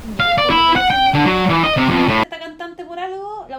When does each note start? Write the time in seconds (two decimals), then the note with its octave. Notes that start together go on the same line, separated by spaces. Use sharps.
0.20 F5
0.38 D5
0.50 E4
0.76 F#5
0.90 G5
1.14 D3
1.26 F#3
1.49 E3
1.63 D#5
1.77 C3
1.89 F2
2.08 A2